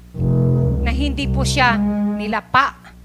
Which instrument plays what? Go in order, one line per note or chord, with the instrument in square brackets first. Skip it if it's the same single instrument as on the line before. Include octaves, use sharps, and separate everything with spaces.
[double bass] F1
C#2
C2
G#3